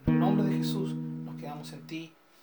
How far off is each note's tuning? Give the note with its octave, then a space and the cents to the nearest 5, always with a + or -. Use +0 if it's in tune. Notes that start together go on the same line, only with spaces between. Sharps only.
D#3 +20 B3 -30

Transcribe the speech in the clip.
En el nombre de Jesús nos quedamos en ti,